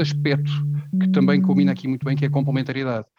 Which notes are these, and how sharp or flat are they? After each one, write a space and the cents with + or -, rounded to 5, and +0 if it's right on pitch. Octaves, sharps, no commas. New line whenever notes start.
D3 -15
F#3 +25
D3 -25